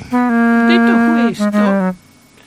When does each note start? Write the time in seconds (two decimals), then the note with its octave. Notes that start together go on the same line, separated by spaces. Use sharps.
0.11 B3
0.29 A#3
1.38 G#3
1.52 G#3
1.66 G3
1.80 F#3